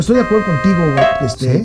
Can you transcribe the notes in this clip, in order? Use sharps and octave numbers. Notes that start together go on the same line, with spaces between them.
C5 D#5
C#5 E5 F5